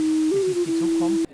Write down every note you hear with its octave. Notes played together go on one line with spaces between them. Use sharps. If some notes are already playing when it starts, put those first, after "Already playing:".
Already playing: D#4
G4
F#4
F4
E4